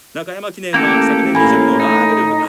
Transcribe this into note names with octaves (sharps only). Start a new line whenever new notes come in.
A1 A#3 G4 A4
A2 A#3 G#5 B5
D#4